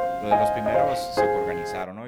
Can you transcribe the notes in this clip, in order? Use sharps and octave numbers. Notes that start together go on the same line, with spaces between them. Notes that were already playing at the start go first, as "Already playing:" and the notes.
Already playing: C5 F5
D#5 G#5
D#5
C5 F5
G#4 C5